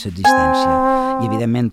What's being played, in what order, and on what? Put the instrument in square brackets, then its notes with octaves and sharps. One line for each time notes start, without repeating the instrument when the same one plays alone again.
[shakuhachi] C4 [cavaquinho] G#5